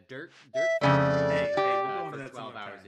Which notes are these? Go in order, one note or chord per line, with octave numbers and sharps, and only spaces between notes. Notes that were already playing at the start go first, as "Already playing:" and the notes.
E5
F2 C#3 A3 D5
G4